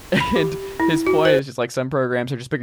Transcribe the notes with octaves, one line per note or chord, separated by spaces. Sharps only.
B5
G4
E4
F#4
C5